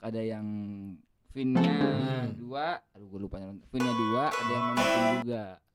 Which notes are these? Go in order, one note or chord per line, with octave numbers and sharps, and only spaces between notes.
F3 A3 B3 G#4 A4
D3 G#3 C4 G4
B4 C#6
B4 E5
G3 C4 E4 B4 E5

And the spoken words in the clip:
Ada yang finnya Hmm. dua, aduh gue lupa. Finnya dua, ada yang monofin juga.